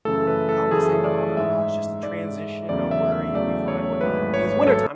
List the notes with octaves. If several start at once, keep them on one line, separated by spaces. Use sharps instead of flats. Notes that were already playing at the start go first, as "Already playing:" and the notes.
F#2 C#3 E3 A3 A4
B4
A4
F#2 C#3 E3 A3 G#4
D5
G#2 G#3 E5
G#2 G#3 D5
E2 C#3 F#3 A3 D5
E5
E5
E2 C#3 F#3 A3 D5
C#5
G#1 G#2 F#3 A3 B4
C#5
F#3 A3 A4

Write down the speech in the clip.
Call them. They say, no, no, no. It's just a transition. Don't worry. You'll be fine. Going. And it's wintertime.